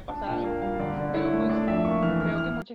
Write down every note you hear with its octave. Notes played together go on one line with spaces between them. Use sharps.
D4 A5
A#2 G5
A#3 F5
G3 F5
D3 D5
D3
E4 C#5
A3
D4 D5
F2 E5
A#3 C#6
E3 F6
E4 F6
F6